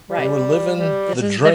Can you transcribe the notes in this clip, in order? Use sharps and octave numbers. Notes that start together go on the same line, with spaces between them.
G3
G3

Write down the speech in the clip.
Right. They Right. were living This the is dream.